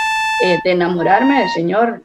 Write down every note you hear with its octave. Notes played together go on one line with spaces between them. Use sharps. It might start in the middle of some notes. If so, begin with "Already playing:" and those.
Already playing: A5
A#5